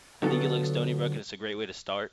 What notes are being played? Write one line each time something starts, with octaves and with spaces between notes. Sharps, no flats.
D3 F#3 B3 F4 A4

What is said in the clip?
I think you look at Stony Brook, and it's a great way to start.